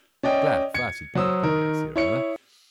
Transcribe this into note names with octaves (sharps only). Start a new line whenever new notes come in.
C#4 D5 D#5 G5
G#6 C#7
F#3 C5 D#6 E6
D#3 A#4
E4 C#5 C#7